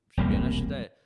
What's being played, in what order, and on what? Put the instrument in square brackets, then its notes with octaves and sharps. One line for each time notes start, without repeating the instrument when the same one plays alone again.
[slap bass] E1 C2 G3 A#3